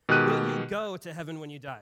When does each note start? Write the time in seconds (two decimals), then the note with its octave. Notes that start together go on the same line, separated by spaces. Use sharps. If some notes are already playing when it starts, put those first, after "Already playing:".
0.09 B2 D#3 G#3 G4 F#6 D#7